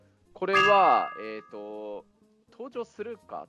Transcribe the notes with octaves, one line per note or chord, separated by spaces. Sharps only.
D6 D#6 G#6 C7 E7 F7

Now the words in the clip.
これは、えっ、と、登場するか。